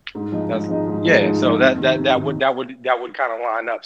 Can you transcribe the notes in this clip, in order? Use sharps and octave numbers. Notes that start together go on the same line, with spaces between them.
G#2
F3 G#3 D#4
G#2
F3 G#3 D#4
G#2
F3 G#3 D#4
G#2
F3 G#3 D#4
F2
C3 D#3
F2
C3 D#3